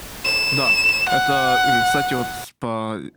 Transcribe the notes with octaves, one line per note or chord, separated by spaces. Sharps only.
E7
F#5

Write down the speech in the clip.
да, это, э, кстати, вот по